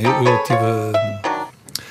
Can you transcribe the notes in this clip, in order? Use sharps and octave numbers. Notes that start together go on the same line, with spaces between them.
C4 D#4 G4 A4
G#4 A4 B4 C#5
F4 C#5
E5
D#3 F#3 D4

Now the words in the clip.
Eu, eu tive.